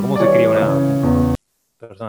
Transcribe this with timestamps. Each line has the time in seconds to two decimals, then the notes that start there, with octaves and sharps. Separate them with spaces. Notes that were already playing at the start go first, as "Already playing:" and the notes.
Already playing: G3
0.16 D5
0.20 E3 C#5
0.62 C#3
1.03 E2